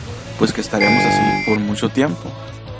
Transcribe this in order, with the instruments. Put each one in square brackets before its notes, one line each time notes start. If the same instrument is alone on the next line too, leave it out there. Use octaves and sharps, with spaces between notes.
[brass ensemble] G1 G#5 [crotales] C7 D7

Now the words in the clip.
pues que estaremos así por mucho tiempo.